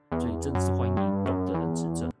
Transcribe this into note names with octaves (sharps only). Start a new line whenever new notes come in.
E2
F#2
G2
F#2
E2